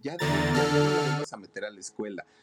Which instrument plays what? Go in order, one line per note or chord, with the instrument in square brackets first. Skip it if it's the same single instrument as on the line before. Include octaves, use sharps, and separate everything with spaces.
[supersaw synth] E2 D3 A#5 A6
D3 A4 F6